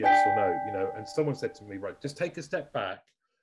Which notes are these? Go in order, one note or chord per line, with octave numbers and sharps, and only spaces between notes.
D4 D5 G5 G#5 G6 B6